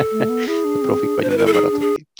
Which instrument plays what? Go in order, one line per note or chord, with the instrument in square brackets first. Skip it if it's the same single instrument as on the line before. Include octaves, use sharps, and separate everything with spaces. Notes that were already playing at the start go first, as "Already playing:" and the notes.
Already playing: [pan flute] A4
[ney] A3
B3
[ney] E4 [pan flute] G#4
[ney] D4
C4
D4
[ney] D4 [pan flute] C5
[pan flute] B4
[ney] E4 [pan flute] A#4
[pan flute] A4
[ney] D#4 [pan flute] G#4
[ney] D4
[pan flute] G#4